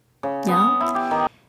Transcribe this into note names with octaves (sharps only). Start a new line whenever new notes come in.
C#3
B3
E4
G4
D#3